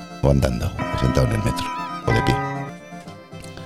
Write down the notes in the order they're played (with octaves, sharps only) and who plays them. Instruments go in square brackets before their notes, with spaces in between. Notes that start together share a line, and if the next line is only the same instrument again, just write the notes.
[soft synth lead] C4 [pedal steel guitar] E4 D#5
[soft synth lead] D#6
[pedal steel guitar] C#3 G5 B5